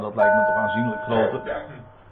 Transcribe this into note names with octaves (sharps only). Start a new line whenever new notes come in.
D#5 A5 F#6